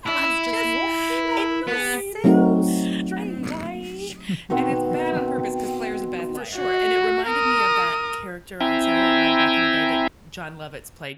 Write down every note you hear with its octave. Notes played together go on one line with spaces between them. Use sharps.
E4
B3
F#3 A3 C4 D#4 F#4
B2 D#3 C4 F#5
F#4
A#4 D#6
C4 E4 E5 G5 G#5 A#5